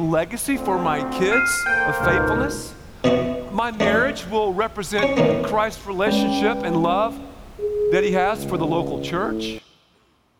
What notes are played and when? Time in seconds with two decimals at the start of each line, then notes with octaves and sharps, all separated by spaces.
0.51 D2 F3 C4
1.31 F6 C7 D#7
1.66 A#3 A4 C5 G5 G6
2.00 C#2 G#2 B2 F6 G6
3.04 B2 B3 E4 F#4
3.80 A3 D4 F#4 D5
4.99 C#4 C#6
5.17 A2 D#3 A#3 B3
6.06 G#3 C#4 B4 D5 G5
7.60 G#4
8.33 C#2
9.20 A2